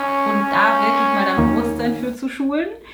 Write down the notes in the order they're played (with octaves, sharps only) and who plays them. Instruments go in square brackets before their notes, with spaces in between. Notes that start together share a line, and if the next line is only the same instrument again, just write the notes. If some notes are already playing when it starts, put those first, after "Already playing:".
Already playing: [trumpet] C#4
C#4
[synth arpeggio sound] D#2 D#3 A#3 D#4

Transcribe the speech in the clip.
und da wirklich mal dein Bewusstsein für zu schulen.